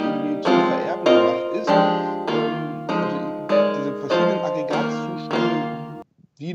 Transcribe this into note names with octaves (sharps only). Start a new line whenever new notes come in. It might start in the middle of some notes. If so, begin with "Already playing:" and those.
Already playing: G3 A#3 D#4 G4
F3 G#3 C4 F4
C4 F4 A#4 D#5
F3 G#3 D4 G4
D#3 A#3 F4
F3 G#3 D#4
G#3 D#4 A#4 D5
F3 C4 F4 C5 D#5
D#3 G3 A#3
D#3 A#3 F4